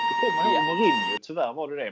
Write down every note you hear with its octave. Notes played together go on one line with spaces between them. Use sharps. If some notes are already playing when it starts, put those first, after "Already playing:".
Already playing: A#5
A#5